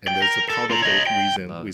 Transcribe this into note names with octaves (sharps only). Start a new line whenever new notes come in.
G5
A#4
A4
F4 A#5
C#5 D#5
G5